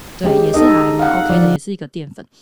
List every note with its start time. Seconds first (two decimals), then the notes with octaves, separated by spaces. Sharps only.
0.24 G#3 C#4 G4
0.54 D#4 A4 D#5
0.99 F5 F#5
1.30 F3 D5